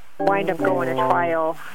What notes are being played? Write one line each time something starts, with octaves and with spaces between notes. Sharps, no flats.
E3 D4 G4 D5 G5
C3 D4 G4 D5 G5
B4 E5 A5 C6